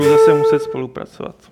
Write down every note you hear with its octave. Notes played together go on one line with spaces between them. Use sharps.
A4